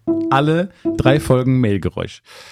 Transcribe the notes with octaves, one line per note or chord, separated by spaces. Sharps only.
E4
E4
E4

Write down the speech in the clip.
alle drei Folgen Mailgeräusch.